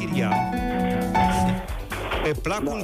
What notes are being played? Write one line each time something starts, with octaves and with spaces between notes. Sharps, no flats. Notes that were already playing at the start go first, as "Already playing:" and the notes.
Already playing: A2
F#3
A2 F#5 A5
B3
F#3
A2
F#3 F#5 A5
F#3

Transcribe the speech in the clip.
închiria pe placul da, da.